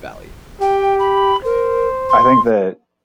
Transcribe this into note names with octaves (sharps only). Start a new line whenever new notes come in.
G4 G5
B5
A#4 C5
C6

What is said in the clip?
value. I think that